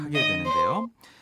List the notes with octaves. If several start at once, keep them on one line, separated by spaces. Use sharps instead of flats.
D#5
C5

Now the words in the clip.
하게 되는데요.